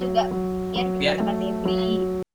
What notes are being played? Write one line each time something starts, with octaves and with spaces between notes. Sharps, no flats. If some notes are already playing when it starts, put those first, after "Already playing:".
Already playing: F#3
F#3
F#3
A3
F#3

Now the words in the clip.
juga, Pierre juga kena debris.